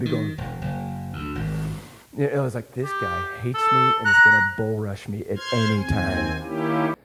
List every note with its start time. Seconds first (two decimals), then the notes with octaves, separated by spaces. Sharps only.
0.05 D#3
0.38 E1
0.61 F#1
1.13 D2
1.35 G#1
2.84 G4
3.54 A4
4.05 A#5 F#6
5.36 C5 C6 F6 G#6
5.76 D#2 C4 G#5
6.41 D#3 A#3 C#4 E4 G4